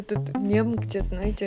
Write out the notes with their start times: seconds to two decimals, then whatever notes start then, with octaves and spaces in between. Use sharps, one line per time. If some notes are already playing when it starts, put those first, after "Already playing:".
0.15 C#3
0.35 C4
0.53 A2
0.77 A2
1.00 F1
1.24 G1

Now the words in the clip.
этот мем, где, знаете,